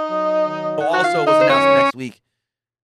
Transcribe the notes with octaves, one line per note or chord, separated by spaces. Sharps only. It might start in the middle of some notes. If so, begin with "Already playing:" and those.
Already playing: D#4 D#5
F#3
D#3
D#3 F#5
F#4 F#5
F4 F5
D#3
D#4 D#5
C5
F#2 C#4 C#5